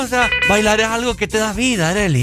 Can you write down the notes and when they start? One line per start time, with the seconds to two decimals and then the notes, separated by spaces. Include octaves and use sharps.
0.22 B4
0.32 B4
0.42 B4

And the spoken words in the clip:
O sea, bailar es algo que te da vida, Arely.